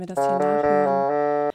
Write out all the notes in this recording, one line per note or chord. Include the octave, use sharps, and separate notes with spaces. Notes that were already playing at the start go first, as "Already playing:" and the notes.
C#3
D3
D3
C#3
D3